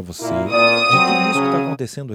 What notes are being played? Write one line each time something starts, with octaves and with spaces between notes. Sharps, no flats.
A#2 A#3 E4
A#2 D5 D#6
F#3 C4 F#4
C#3 F#3 C#4